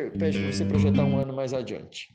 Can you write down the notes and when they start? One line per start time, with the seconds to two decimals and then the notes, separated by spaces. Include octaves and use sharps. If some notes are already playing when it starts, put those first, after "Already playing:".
0.15 G2
0.34 G2
0.54 G2
0.74 G2
0.94 C#3 C4